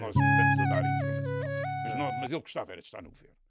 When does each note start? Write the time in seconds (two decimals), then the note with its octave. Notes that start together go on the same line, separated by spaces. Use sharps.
0.15 G#2 C#3 G#5 B5
0.57 G#5
0.65 F#5
0.74 D#5
0.82 F#5
1.01 C#5
1.21 C#5
1.26 B4
1.43 D#5
1.46 C#5
1.64 F#5